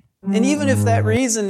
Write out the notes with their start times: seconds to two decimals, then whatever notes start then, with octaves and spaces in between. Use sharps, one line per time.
0.24 G3
0.59 G#2